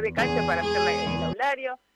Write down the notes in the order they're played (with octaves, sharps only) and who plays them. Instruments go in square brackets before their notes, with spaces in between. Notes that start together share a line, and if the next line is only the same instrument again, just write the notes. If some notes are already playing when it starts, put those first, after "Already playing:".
Already playing: [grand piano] E2
[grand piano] E2 [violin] G#4
[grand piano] G#3 [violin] G#4
[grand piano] E2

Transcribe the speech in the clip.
de canchas para hacer el aulario,